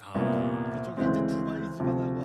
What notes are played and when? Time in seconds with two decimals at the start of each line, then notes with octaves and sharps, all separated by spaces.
0.14 C2 A#2 G3 B3
0.97 D2 C#3 E3 G#3 C4
1.80 D2 C3 F3